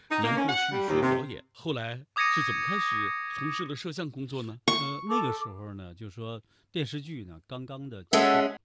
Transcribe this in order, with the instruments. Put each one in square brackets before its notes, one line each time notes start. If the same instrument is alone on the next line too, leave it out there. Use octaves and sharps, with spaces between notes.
[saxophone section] D#4
A#3
C#4
F#5
G3
D#2
C3
[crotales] D6 D#6 G#6 A#6 C#7 D#7
[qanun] C#6
[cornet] A4 [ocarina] D6
[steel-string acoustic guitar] G#3 C#4 [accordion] A4 E5 F#5